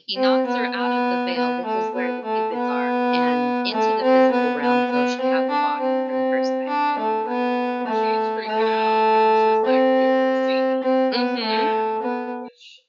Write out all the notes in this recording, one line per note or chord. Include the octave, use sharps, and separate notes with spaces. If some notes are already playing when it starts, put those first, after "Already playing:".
C4
B3
B3
B3
A3
B3
A3
B3
A3
C4
B3
B3
B3
C4
D4
C4
C4
D4
A3
B3
A3
A3
C4
C4
B3
A3
B3